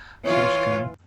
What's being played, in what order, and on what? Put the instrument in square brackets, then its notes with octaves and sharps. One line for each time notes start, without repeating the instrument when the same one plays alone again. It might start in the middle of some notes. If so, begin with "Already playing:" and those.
[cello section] E3 F4 [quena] C#5